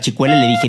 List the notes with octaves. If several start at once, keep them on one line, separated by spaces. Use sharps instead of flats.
F5